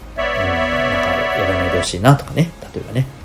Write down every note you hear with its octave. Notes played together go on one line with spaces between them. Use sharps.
B3 C#5 D5 E5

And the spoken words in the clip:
うんなんかやらないでほしいなとかね例えばね。